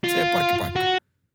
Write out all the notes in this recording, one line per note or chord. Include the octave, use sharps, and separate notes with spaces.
F4
F#4